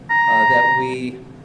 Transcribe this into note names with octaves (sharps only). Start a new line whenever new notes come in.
A#5